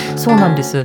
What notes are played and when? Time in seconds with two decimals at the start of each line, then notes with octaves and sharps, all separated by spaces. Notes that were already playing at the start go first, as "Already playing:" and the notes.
Already playing: D2 C#4
0.08 D3
0.29 D4
0.37 D2 C#4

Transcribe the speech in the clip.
そうなんです。